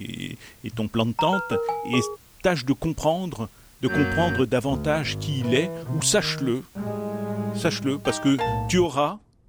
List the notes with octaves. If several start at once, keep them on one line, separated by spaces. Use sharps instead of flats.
A#5
B4
A#4
G#5
G#4
F#2 F#3 A#3 G6
D2
G#1
E3
C3
D#3
A2 G3 G#3
D#4 G4
B1 A2 A#3 A5